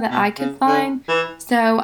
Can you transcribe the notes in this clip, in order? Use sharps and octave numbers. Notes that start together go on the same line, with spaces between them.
B2
C#3
D3
E3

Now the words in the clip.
that I could find, so